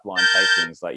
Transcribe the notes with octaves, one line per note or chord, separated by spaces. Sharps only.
A#4 A5 G6